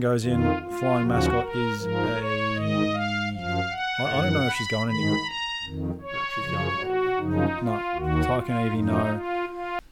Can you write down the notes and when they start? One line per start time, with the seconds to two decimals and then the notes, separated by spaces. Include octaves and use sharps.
0.24 F2 D#3 F4
0.62 F4
1.01 D#2 C#3 F3 F#4
1.40 A#4
1.78 G#2 F3 A#4
2.17 C#5
2.55 G#2 D#3 D#5
2.93 F5
3.32 F#2 F3 F5
3.70 F#5
4.09 F#2 D#3
4.47 B5
4.87 G#2 D#3 B5
5.25 A#5
5.63 F2 D#3
6.02 C#5
6.40 F#2 C#3 F3
6.79 F#4
7.18 F#2 C#3 F3 D#4
7.57 F4
7.95 D#2 D#3 F#4
8.33 F4
8.72 F#2 F3 D#4
9.10 F4
9.49 F4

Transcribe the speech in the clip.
goes in. Flying Mascot is a. I, I don't know if she's going any good. no, she's going horrible. No. Tycoon Evie, no.